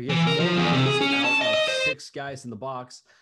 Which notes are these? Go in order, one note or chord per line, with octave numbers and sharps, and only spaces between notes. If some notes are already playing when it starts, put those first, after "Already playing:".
E3
A#4
F3
E2
C3
G#4
C#4
A5
D#5
D#5
C5